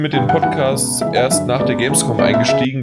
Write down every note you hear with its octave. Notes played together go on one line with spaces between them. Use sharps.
G2 D3 G5
F#5
G2 E3 F#5
C#2 B2
C#2 C#3 E3 E5
F#5
F#2 D3 E5
C#2 B2 D5
D2 C#3 E3
C#2 B2 D5
E5
C#3 E5